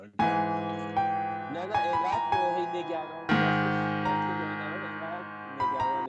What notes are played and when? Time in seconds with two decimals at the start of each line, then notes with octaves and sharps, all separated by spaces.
0.19 G#2 E3 G#5
0.97 G5
1.74 G#5
1.93 B5
2.12 A#5
2.32 G#5
3.29 G#2 D#3
4.05 A#5
5.60 B5
5.80 A#5